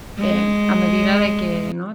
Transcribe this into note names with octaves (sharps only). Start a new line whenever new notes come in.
G#3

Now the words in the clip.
eh, a medida de que ¿no?